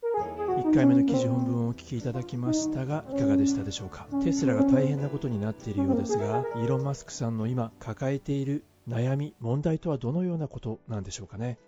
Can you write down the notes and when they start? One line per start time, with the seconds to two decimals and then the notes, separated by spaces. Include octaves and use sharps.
0.02 A#4
0.14 G#4
0.38 G#4
0.48 F#4
0.64 D#4
0.81 C#4
1.07 A#3
1.14 C4
2.13 F4
2.46 D#4
3.04 C4
3.12 C#4
4.11 C#4
4.44 C4
4.58 C#4
4.72 C4
5.77 C#4
5.88 C4
5.93 A#3
6.09 G#4
6.21 A#4
6.32 G#4
6.43 A#4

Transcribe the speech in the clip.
1回目の記事本文をお聞きいただきましたがいかがでしたでしょうか？テスラが大変なことになっているようですがイーロン・マスクさんの今抱えている悩み問題とはどのようなことなんでしょうかね？